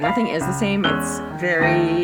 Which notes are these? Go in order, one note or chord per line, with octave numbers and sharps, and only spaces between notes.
F5 B5
C#2
E2 G#3 C#4 E6 F#6 G7
D#3
D#2 D#3 A3 A#6 D#7